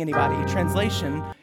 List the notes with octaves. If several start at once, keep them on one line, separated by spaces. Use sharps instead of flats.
G#1 F#2 C3 D#4 G4 A#4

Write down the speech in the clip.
anybody. Translation,